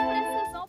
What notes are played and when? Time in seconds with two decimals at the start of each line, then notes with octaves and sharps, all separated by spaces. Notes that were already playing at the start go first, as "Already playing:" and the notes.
Already playing: C4 E4 A4 A5